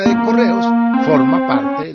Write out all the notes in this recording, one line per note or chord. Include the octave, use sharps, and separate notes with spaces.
A#3
C4
C#4